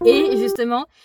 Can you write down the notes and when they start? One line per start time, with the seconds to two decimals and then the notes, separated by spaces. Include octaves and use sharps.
0.01 F4
0.12 G4